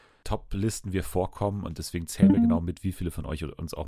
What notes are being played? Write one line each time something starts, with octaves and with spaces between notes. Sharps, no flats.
G3
D4
A#3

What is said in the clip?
Top-Listen wir vorkommen und deswegen zählen wir genau mit, wie viele von euch uns auch